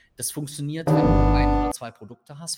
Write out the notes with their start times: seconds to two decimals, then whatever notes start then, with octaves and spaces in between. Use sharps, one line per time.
0.87 D#3 B3 D4
1.03 G1